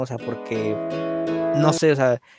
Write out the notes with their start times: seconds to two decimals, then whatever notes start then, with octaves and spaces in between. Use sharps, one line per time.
0.18 G#3 B3 D4
0.54 E3 G#3 C#4 G#4
0.90 E3 G#3 C#4 G#4
1.27 E3 A3 E4 G#4
1.62 E3